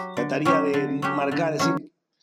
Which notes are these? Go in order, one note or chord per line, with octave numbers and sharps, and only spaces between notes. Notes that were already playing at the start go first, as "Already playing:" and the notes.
Already playing: F#3 G4
D3
F#3 C#4 G4
D3
F#3 C#4 G4
D3
F#3 C#4